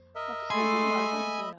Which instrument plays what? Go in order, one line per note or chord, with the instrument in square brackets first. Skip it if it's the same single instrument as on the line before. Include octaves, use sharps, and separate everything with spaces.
[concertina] A#4 D#5 E5
[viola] G#3 A3 [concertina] D#5 E5 B5 [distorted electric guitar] G#5 [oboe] C6